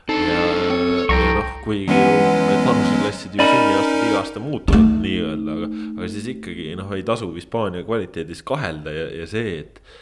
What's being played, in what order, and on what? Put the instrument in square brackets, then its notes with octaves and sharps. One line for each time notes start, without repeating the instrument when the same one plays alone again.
[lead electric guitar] C4 D4 [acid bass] D#4 [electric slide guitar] A4
[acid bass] C4 [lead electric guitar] C#5
[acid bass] C2 [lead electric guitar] F2 [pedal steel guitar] G5 A#5 C#6
[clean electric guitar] E2 B3 [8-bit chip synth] F#3 G#3 C#4
[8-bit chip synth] C#4 D#4 A#4 [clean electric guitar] D5 D#5 B5
[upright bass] A3 D#4